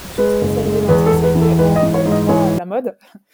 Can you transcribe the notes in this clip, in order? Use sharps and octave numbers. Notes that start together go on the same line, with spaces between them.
G#3 B4
F#1
G#3
E2 B4
A4
E2
B4
E3
A4
G#2 B4
D#5
E3
C#5
G#2
D#5
E3 C#5